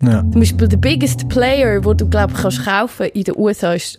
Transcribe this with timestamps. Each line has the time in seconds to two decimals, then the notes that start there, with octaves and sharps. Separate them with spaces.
0.12 F2 A3
0.32 F2
0.50 F2 B3
0.69 C3
0.88 B2 C#4
0.99 D4
1.07 B2 C#4
1.26 C#2
1.44 C#2
1.56 C4
1.64 B2 C#4
1.82 E2
2.01 E2 C4
2.20 B2 C4
2.38 C3 B3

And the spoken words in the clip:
Ja. Zum Beispiel der biggest player, wo du, glaube ich, kannst kaufen in den USA ist